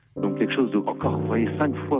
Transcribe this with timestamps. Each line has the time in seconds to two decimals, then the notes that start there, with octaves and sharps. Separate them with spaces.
0.16 D3 G3 C4
1.02 G2 D#3 F#3 A3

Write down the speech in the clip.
Donc quelque chose de encore, vous voyez, cinq fois